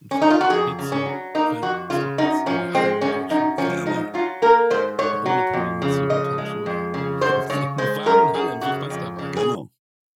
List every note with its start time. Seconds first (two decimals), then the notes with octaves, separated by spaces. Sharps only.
0.11 C#4
0.22 D#4
0.30 F4
0.41 F#4
0.50 F2 G#4
0.79 C#3
0.92 C#4
1.06 F#3
1.35 A#3 D#4
1.62 F2 F#4
1.90 C#3 F4
2.18 F#2 D#4
2.46 F3 C#4
2.75 G#3 C4
3.01 F#2 C#4
3.30 F#2 D#4
3.58 F3 C#4
3.86 G#2 D#4
4.14 F#3 F4
4.42 A#3 A#4
4.70 G#2 C5
4.99 G#2 C#5
5.26 F#3
5.53 F2
5.82 C#3
6.10 F3 D#5
6.38 G#3
6.66 F2
6.94 C#3
7.21 F#2 C5
7.50 C#3 C#5
7.78 G#3 C5
8.06 F#2 A#4
8.34 F#2 G#4
8.61 C#3 F#4
8.90 F2
9.19 C#3
9.37 G#4